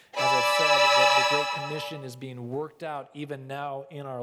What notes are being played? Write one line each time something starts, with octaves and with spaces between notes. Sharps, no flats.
D5 G#5 B5 E6